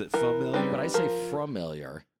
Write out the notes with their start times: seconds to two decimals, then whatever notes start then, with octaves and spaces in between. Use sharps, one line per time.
0.14 E3 A#4
0.54 G3 C4 D#4 B4
0.94 F3 A#4